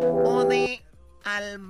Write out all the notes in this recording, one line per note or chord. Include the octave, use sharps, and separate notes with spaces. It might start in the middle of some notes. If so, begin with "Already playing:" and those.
Already playing: C#3 E3 B3
G4